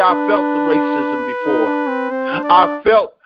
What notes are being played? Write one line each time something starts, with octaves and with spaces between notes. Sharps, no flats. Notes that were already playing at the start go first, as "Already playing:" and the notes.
Already playing: B4
D4
D#4
D4
C4
C4 C5
D4
D5
D4